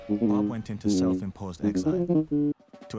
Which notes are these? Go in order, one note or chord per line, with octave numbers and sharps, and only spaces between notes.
G#2
A#2
G#2
G#2
F#2
G#2
F#2
D#3
F#3
F3
F3
D#3
D3